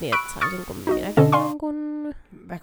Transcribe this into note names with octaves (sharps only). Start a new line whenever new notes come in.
B5 C#6 E6 F#6 D7
C#6 D#6 F6 A6 C#7
D#4 F#4 D#5
B2 D3 C#4 A4 D#5 A5
D5 F5 G#5 C6 C#6